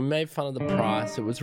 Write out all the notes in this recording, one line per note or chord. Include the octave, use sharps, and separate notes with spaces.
D3
G3
D#4